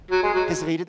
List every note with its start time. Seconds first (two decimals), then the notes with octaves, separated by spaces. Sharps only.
0.11 F#3
0.23 G#3
0.34 F#3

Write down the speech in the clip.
Das redet